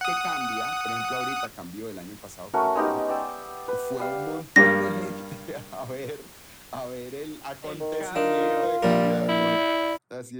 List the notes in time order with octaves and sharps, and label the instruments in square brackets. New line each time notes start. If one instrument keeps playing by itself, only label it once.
[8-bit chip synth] F#5 D#6
[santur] A3 C#4 F#4 A#4
G#3 B3 D#4 G4
D5 G5 E6
B4
G3 F5
[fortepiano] G2 G3 A#3 [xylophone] A#6
[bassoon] D#3
[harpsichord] D4 [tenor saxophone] D#4 [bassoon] F4 [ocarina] A#4
[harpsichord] A#1 A#4 [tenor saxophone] G3 [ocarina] D5
[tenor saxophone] E4